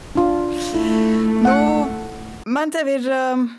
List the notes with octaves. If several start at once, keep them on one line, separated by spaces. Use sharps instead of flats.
D4 F4
A3 E4
F#5